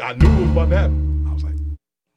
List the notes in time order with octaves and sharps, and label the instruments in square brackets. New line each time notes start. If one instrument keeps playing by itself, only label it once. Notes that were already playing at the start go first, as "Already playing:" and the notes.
[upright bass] D2 D#4